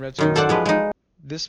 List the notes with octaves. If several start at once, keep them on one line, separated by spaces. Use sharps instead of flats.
F#2 D#3 D#4
A4 C5 D5 F#5
F3 G#3 B4
G#3 D#4